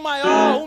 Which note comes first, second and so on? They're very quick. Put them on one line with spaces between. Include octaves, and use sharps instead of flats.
F#3 D4 C#4 A3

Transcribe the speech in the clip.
maior, o